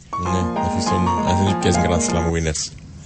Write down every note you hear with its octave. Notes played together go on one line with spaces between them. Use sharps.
C#6
F3 G#5 C6
A#2
G#3 G5 A#5
A#2
F3 G#5 C6
A#2
A#5 C#6
G#3
A#2 G5 A#5
F3 G#5
A#2 G5
G#3 F5 G#5
A#2
F3